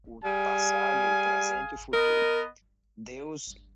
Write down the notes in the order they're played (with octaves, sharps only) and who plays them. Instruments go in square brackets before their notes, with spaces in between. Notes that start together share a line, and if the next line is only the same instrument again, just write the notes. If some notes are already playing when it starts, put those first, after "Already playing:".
[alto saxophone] G3 [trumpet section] G#4 F5 G#5
[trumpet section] B3 D#5 [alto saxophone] A#4